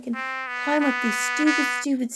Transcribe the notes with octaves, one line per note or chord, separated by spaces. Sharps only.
C4
B3
B3
B3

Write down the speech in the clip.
can climb up these stupid, stupid